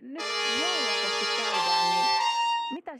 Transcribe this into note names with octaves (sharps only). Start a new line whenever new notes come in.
A3 G#4 A#4 D5
G4 C5 A5
A#5